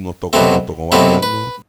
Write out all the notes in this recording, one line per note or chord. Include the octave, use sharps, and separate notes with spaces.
C2 B2 F#3 A3 C4
C2 B2 F#3 A3 C4 B4
B4